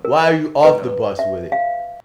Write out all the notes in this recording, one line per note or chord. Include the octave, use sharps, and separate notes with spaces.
A#4
B4
E5
F5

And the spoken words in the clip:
Why are you off the bus with it?